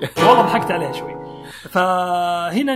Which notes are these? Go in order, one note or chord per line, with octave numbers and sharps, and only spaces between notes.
C#3 E3 A#3 B3 D4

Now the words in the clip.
والله ضحكت عليها شوي. فهنا